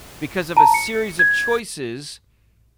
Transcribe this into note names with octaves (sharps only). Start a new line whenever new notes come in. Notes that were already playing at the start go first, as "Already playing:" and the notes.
A5 A#5
C#7
G#6